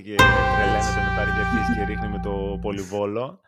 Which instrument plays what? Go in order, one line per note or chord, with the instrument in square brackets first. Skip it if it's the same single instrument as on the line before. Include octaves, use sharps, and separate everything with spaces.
[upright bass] A#1 F2 [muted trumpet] G4 [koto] C5 [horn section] G5